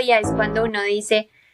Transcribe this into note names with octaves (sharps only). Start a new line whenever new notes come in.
A1